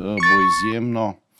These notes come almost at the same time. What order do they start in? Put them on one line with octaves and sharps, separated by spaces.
C#7 C#6 A6